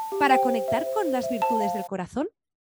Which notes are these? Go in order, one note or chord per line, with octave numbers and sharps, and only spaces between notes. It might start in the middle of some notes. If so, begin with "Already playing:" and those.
Already playing: A5
G4
C5 G5
C5
E5
C5
C5
E5
C5 A5
F5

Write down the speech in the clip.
para conectar con las virtudes del corazón.